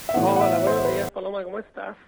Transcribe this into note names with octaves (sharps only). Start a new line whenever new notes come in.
E5
A2 E3 B3 F#5
F#5
E5
C5
B4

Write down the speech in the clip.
Hola, buenos días, Paloma, ¿cómo estás?